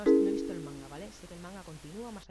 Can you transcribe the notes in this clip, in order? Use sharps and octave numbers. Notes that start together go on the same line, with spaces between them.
C#4 E4 G#4 A#4